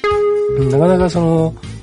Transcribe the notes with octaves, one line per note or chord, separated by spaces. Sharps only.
G#4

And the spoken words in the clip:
なかなかその、